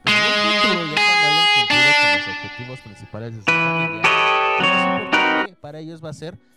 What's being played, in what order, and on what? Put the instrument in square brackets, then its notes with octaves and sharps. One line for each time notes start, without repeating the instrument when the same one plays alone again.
[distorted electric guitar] G#3
G#4
D4
[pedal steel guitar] E3 B4
G4 A4 B4 C#5 D#5
F#3 C4 C#5
C4 D#4 F#4 A#4 B4